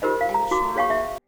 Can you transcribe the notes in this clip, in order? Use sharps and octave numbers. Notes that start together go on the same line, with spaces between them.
F4 G4 A#4 C5 D#5
F5
A#5
F#4 D6
G#4 C#5 F5 G5 C#6
E5